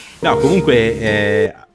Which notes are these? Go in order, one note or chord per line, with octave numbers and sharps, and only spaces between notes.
D2 C#3 A#4
A4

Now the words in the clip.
No, comunque, eh,